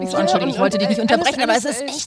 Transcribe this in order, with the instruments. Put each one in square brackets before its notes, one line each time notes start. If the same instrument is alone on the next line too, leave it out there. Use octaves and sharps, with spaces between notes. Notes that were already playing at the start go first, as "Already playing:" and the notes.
Already playing: [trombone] F#3
[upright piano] D5
D5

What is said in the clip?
mich so Ja, an, Entschuldigung, ich wollte dich nicht äh, unterbrechen, alles- aber es alles,